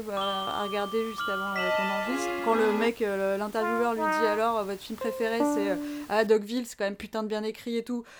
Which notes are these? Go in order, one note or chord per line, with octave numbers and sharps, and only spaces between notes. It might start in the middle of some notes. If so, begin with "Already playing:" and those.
D6 G7
D6 F6 F#7
D#5 A5 B6 E7 F#7
C#4 F4 G#4
B3 D4 G#4
F4
D#4
C5
D4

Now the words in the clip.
bah, à regarder juste avant qu'on enregistre, quand le mec, l'intervieweur lui dit alors votre film préféré c'est ah Dogville, c'est quand même putain de bien écrit et tout.